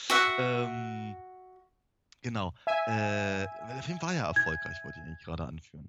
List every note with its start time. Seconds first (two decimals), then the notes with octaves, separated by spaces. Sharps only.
0.10 F#4 E5 F#5
2.67 E5 G#5
4.36 G#6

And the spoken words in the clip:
Ähm, genau. Äh, weil der Film war ja erfolgreich, wollte ich eigentlich gerade anführen.